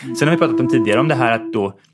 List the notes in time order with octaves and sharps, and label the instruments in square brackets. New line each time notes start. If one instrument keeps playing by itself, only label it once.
[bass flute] E4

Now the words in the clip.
Sen har vi pratat om tidigare om det här att då